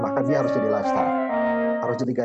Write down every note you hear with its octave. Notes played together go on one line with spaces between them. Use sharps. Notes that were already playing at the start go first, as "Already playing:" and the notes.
Already playing: C#4
D#5
D5
C4 G5
F#5
F5
E5
A#3 D#5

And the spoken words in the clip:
maka dia harus jadi lifestyle, harus jadi